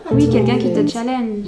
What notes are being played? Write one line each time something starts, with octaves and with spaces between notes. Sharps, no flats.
E2 B2 A3 A4
G4
A4
D4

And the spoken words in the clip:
à Oui, toi, quelqu'un qui te challenge.